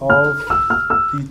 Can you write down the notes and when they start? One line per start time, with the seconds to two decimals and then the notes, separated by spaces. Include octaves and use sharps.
0.10 F6
0.50 E6
0.70 F6
0.90 E6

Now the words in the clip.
auf die